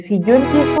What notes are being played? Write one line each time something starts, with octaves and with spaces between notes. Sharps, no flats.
E2 B2 E4 G#4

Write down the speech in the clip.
si yo empiezo